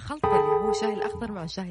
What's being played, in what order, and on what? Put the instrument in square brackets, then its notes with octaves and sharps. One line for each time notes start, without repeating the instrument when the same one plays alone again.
[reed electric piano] G#4 A4 G5 A5 B5 D#6